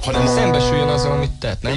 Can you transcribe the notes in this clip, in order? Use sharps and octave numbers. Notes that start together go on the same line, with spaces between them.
B2 B3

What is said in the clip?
Hanem a... Szembesüljön azzal, amit tett, nem?